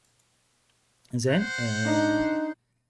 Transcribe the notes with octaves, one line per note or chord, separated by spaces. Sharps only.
C5 F#5
D4 D#4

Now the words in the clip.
زين. آه